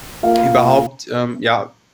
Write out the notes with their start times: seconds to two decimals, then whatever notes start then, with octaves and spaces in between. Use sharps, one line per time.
0.23 A#3 F4 F5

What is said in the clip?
überhaupt, ähm, ja,